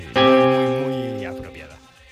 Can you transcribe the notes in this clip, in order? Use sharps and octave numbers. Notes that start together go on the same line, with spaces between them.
C4 G4 G#5